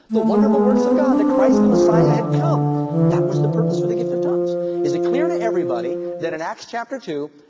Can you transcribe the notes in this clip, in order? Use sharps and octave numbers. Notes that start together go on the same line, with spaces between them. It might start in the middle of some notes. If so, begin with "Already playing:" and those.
A3
A3
G#3
A3
G#3
B3
C4
D4
C4
G#3
F3
E3
D3
D3
E3
F3
D3
E3
F3